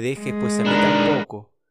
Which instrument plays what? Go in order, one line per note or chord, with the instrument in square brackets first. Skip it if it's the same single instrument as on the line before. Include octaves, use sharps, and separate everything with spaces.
[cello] G#3
[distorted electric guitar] D#3 D4 [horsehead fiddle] A#4 B4